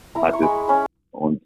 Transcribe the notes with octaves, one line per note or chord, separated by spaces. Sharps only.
E4 A#5
C#6
G#3 B5
C#4 B5